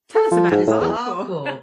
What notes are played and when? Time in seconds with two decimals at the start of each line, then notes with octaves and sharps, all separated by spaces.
0.15 A4
0.32 F3
0.51 G#2
0.67 A2
0.81 E2